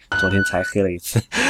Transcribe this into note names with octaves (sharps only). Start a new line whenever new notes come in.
F#6